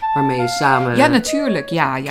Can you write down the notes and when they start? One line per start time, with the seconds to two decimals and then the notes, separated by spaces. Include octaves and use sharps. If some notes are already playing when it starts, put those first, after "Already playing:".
0.02 A5
0.39 F5
0.70 F5
0.86 B4
1.27 D#5
1.46 C#5